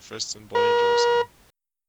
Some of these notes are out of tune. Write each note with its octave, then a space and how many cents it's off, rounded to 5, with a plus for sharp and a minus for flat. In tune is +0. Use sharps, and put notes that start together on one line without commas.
A#4 +40